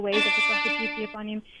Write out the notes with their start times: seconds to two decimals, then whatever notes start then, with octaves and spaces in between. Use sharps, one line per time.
0.12 D4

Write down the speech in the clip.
ways of the Prophet peace be upon him,